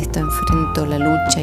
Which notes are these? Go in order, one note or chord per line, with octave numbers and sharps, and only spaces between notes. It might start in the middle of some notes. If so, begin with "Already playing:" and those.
D#6
F5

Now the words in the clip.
esto, enfrento la lucha